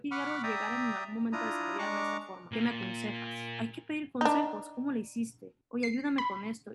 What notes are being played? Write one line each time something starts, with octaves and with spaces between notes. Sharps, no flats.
F#5 B5 C#6 D6 F6
D5 E5 G5 A#5 D#6
D4 E4 F4 A#5 D#6
G#3 D4 A#5 C#6 D6
A#2 A#3
D4 D#4
C7
B5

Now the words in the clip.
quiero llegar en algún momento a desarrollarme de esta forma. ¿Qué me aconsejas? Hay que pedir consejos. ¿Cómo le hiciste? Oye, ayúdame con esto.